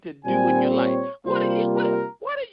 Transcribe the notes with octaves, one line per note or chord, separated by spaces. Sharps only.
A#2 G3 C4 G#5
C#5
C3 G3 A#3 F4 C5
A#4